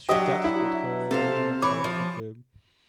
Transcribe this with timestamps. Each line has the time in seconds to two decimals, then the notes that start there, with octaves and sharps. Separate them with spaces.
0.09 F#3 D4 G4 D#5 E5
0.44 E4
1.11 C3 A4 C5 F5
1.62 E3 C#5 D6
1.84 F3